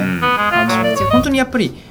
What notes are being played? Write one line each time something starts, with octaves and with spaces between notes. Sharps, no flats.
B3
G#3
F4
F#3
D5
C#5
D#5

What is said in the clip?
うん。あの本当にやっぱり